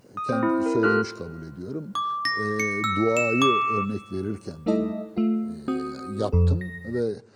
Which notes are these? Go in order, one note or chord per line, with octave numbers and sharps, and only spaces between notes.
D#6
C4 C5
E4
A#4
F4 G4 A4 F6 F#6
D6
A#6
C#7
E6
E7
D6
G3 A3 D#4 E4 A4 D#5
A3 F4
C4 F#4 D#6
F2 A4
A#6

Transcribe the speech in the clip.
kendi söylemiş kabul ediyorum. E, duayı örnek verirken bunu e, yaptım ve